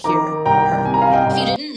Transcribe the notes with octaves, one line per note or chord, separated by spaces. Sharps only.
D#3 A#5 D6
C2 G5 A#5
C3 G#5
A#5
F5 G#5
D#5 G5
C2 G5
F5